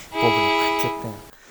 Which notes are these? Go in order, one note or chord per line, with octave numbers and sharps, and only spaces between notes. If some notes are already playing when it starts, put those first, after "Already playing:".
E4 G#4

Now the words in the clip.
僕の欠点